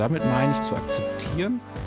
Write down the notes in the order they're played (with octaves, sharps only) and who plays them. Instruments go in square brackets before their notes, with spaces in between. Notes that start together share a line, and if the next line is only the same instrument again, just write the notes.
[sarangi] A3 [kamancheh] C#5
[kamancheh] C#5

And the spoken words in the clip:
damit meine ich zu akzeptieren,